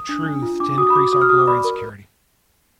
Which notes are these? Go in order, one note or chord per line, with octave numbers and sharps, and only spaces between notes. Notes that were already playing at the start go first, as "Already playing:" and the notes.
Already playing: D#6
D4
D4
F4
D4 D6
F#4 D#6
B5
F#4 D6
F#4 D#6
F6
F#4 D#6
D6
D5 B5
A#4